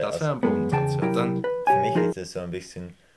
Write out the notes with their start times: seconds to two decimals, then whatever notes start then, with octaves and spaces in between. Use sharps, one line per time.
0.43 F#2 G#3 B3
0.72 E2 C#3 G#4 G5 A5
1.02 C2 F#3 E4 G4 A#4 G5
1.44 B4
1.67 B1 G4 C#5 G#5
1.95 F3 D#4 F4 G#4 A#4